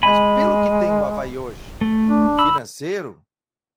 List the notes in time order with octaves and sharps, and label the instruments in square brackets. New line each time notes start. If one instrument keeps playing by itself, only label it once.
[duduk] G#3 [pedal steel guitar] G#5 B5
[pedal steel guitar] A3
[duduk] D4
[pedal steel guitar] B5 E6